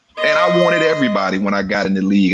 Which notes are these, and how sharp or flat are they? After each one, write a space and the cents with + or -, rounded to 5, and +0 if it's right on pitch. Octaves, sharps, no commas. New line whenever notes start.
D#5 +0 C6 -20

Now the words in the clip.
And I wanted everybody when I got in the league.